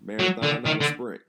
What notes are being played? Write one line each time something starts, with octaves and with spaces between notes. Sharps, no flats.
F#3
D3
D#3
D3